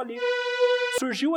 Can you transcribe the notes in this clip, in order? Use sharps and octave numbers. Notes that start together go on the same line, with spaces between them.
B4